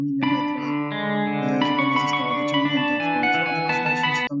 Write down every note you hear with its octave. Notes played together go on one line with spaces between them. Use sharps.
D4 B5
D3
G#3
D3
D4 B5
C#6
D3 B5
C#6
D4 C#6
B5
D4
A5
E3 G#5
F#5
E3
G#5
B3 A5
A5
B3 B5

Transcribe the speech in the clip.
linię metra E, żeby ona została dociągnięta w końcu, a teraz zdaje się jeszcze tam